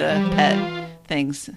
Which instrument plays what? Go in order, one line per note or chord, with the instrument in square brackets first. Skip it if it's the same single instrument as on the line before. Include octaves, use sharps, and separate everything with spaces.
[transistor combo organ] G3
[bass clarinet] F3
[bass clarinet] E3 [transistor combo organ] G3
[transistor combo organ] F4